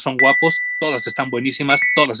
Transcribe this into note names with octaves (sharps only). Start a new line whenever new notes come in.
B6
C#7
B6